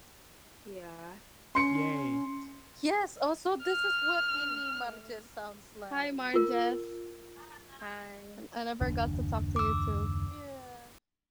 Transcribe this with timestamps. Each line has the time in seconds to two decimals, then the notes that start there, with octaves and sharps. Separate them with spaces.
1.55 C#4 C6 C#7
3.65 F6
6.34 F4 A#4
8.81 F#1 D#2 D4
9.56 D6 E6